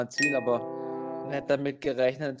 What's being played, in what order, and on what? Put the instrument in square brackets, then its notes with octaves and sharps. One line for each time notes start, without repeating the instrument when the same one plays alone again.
[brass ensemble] C3 E3 [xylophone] A#6 D#7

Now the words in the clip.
ein Ziel, aber nicht damit gerechnet,